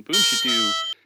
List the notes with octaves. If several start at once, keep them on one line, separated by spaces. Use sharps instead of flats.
A#4 G7
E5